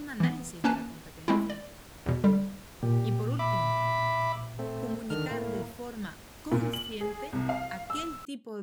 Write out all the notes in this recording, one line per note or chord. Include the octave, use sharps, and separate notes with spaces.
E3 B3
A#3 C#4 B4 G#5 A5
G#3 A3 C4 C#4 E4
D5
E2 B2
D3 G3
A#2 G4
E5 B5 D6
A3 C4
D3 D#3 F6
A2 A#3
A#2
F#7
G#4
C2
F5
E6